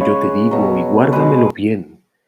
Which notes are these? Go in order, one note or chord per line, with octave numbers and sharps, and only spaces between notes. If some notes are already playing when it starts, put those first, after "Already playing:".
Already playing: C#3 G#3 B4 C#5
B2 F#3
B2 G#3 B4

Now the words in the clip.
yo te digo y guárdamelo bien,